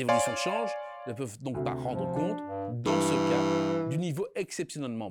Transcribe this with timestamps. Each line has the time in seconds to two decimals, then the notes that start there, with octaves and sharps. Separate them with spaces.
0.08 C#5 D5 F5 G#5 C6
1.54 D2 C3
1.93 F3
2.16 D4
2.45 G2
2.86 G2 E3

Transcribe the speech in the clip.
évolutions de change ne peuvent donc pas rendre compte, dans ce cas, du niveau exceptionnellement